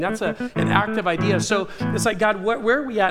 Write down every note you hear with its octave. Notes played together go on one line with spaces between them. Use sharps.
A3
A3
B3
A2 E3 A3
A3
A2 E3 F#3
A3
A2 E3 B3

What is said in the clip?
That's a, an active idea. So it's like, God, wh- where are we at?